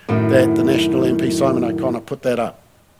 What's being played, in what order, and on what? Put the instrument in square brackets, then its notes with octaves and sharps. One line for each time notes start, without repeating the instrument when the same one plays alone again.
[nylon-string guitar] F#2 A2 D#3 F#3